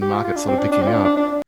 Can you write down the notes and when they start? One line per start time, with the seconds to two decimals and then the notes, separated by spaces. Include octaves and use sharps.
0.02 G4
0.13 F4
0.24 F4
0.36 D4
0.48 C4
0.59 D4
0.71 D4
0.82 C4
0.88 F4
0.93 D4
1.05 D4
1.17 D4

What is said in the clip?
the market's sort of picking up,